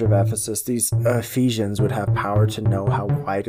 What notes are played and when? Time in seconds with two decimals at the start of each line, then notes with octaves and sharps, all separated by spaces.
0.05 A2
0.92 A#2
1.79 C3
2.07 A#2
2.36 A2
2.65 A#2
2.87 C3
3.09 D3